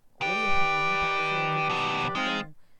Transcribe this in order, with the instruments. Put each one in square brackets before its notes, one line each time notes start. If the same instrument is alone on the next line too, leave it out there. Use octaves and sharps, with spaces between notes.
[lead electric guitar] D#3 G5 [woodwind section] G4 B4 D5
[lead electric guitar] B2 D#3
[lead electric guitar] G#3 [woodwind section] C4 D#4 F4